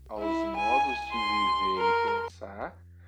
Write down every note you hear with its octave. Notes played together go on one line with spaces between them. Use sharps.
E4
G#5
C6
A#4